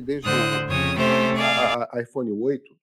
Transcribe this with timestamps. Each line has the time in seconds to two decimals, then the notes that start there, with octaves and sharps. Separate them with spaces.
0.24 A2 D3 C5 D#6 F#6
0.68 F2 C#3 C#5 D#6
0.97 C3 A3 C#4 G4 C5
1.35 G#4 D5 F5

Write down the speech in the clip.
desde o a, a, iPhone 8,